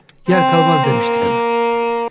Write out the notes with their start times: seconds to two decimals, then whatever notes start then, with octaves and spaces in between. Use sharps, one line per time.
0.28 C4
0.84 A#3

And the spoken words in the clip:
yer kalmaz demiştik. Evet.